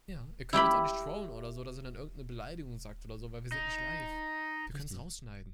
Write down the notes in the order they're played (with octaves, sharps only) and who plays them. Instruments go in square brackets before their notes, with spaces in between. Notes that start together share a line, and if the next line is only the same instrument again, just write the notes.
[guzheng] E4 G4 G5 B5
[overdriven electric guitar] D#4